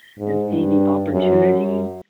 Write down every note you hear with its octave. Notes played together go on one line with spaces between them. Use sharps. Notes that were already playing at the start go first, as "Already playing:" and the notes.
G#2
G2
F#2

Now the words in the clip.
and see the opportunity